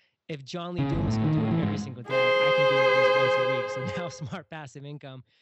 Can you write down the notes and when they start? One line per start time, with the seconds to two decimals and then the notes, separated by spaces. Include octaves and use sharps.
0.79 C#3
0.93 G1
1.08 A2
1.24 D#3
1.37 A2
1.51 E3
1.63 G#2
2.09 G#4 C5